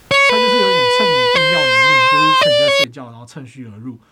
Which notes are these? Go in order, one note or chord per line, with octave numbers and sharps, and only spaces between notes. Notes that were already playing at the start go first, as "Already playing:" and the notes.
C#5
B4
C5
D5
C#5